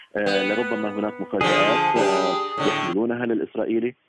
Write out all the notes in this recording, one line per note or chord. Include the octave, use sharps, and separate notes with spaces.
B3
D3 F3 G#4
G3 D4
A2 D3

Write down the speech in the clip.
لربما هناك مفاجآت يحملونها للإسرائيلي.